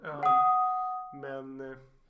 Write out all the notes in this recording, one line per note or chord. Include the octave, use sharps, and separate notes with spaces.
F#5 D#6